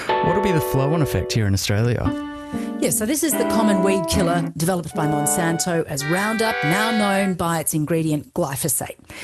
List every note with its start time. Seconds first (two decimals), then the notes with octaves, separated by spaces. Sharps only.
0.09 F#4 A4 B4 D5 E5 A5
2.06 D4
2.53 G#3 A#3 C#4
3.32 G#3 D4 E4 G4
4.13 E3 C4 C#4
4.95 D3 G#3 F#5
6.00 G4 A#4
6.46 C#4 B4 F#5